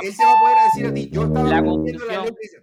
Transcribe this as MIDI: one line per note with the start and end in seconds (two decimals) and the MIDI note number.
0.20 0.74 81
0.75 0.99 37
1.13 1.91 39